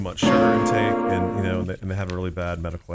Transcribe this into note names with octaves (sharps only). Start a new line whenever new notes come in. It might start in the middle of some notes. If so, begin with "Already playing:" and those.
C3 A3 A#3 D4 F4 C#5